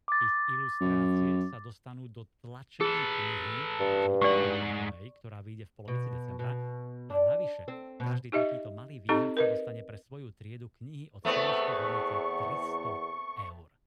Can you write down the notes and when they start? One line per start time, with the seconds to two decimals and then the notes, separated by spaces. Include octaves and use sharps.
0.08 D6 A6
0.81 F#2
2.81 G#4 A4 B4
3.80 G2
4.22 G#2 D5 F#5 C#6
5.88 B2
6.39 B2
7.10 D4
7.68 C4
8.00 B2
8.32 D#4 G4 D#5 E5
9.09 C4 D#4 G4 A4 D#5 A#5
9.37 A#4 B4 D#5
11.25 E2 A3 B3 C4 C#6